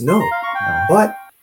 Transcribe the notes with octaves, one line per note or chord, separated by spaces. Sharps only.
C6
A#5
F5
C#6
G5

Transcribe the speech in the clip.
No, No. but